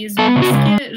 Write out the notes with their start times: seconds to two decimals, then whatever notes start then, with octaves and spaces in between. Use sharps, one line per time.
0.19 B3 A4
0.36 C#3
0.42 F#4
0.54 G#3